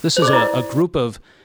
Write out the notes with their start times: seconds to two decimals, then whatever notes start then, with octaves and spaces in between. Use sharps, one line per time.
0.17 C5
0.22 G#4
0.28 D5
0.33 E4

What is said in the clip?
This is a, a group of